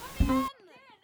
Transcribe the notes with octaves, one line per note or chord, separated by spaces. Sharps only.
C#4
C4